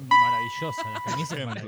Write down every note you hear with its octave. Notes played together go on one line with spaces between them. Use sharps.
B5